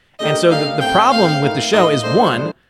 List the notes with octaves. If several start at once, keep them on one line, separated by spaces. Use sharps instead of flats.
A3 D4 G4 A#4 D#5
A3 D4 G4 A#4 F5
A2 A3 C4 G5
A2 A3 C4 F5
A2 A3 D#4 A#4
A2 A3 D#4 A#4 D#5
A2 G3 D4 A4 C5
A2 G3 D4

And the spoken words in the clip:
And so the, the problem with the show is one,